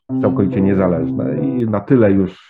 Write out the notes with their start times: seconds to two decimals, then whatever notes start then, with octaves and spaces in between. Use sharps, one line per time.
0.09 C3
0.52 E3 B3
0.95 C3
1.37 E3 B3